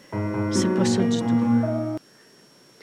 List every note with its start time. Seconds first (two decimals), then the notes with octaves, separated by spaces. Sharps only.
0.13 G#2
0.34 G#2
0.55 F#3
0.77 A#2
0.99 A#3
1.21 A#2
1.42 A#2
1.63 D#4